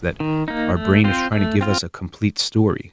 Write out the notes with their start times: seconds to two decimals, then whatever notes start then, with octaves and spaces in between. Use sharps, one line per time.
0.20 D#3
0.48 A#3 D#4
0.77 A3
1.04 C4 F4 C5
1.32 A3
1.61 C4 F4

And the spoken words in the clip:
That our brain is trying to give us a complete story.